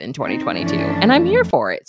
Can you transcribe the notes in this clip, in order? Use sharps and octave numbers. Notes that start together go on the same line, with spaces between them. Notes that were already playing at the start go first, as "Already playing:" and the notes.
C4 D#4
G2 E3 F3 A3 C#4 D4
F2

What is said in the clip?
in 2022. And I'm here for it.